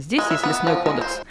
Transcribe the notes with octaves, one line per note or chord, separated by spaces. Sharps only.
G#3
E5
B3
F3
G#3
C5